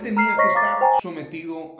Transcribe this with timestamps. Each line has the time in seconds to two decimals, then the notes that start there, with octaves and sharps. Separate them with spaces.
0.17 A#5 F6 C7
0.37 C5 C#5 D#5 C#6 A#6 B6
0.55 F5 A#5 D6 A6
0.81 C5 G5 G#5 A#5